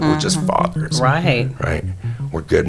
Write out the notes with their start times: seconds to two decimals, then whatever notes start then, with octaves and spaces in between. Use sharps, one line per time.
0.10 D#3
0.27 F#3
0.42 F#3
0.60 F3
0.76 D#3
0.91 D#3
1.02 C#3
1.07 C3
1.24 C#3
1.39 C3
1.62 C3
1.83 F#2
2.04 A#2
2.20 C#3